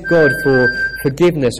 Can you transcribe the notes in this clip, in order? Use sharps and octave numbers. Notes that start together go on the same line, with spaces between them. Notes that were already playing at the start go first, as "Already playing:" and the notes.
G6